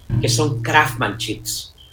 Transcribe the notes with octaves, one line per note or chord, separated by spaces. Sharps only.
A#2 D#4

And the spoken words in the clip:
que son craftsmanships,